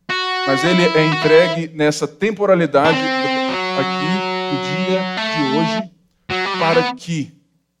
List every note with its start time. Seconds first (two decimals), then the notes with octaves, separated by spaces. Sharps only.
0.10 F#4
0.67 E4
1.12 F#4
1.22 E4
2.85 D4
2.92 C4
3.49 F#3
5.17 A3
6.30 F#3
6.45 G3
6.54 F#3
6.59 G3
6.73 B3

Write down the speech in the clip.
mas ele é entregue nessa temporalidade aqui do dia de hoje para que